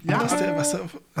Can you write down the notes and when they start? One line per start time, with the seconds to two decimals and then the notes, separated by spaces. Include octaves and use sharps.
0.09 D3
0.14 G#3
0.20 A#3
0.25 C4
0.31 D4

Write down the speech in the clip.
Ja, was der, was der,